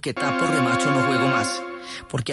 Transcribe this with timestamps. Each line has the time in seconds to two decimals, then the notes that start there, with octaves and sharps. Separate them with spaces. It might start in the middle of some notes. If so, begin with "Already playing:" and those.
0.17 C4 F4 C#5